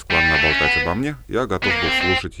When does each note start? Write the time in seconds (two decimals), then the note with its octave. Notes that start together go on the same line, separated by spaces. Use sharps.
0.11 G3
0.35 A3
0.50 C#4
0.64 B3
1.64 B3
1.71 A#3
1.85 C4
2.01 C4